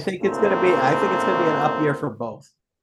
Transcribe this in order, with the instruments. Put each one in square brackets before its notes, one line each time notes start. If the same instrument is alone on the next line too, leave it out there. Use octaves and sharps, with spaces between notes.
[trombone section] G#1 D2 A2 C#3 A#3 C4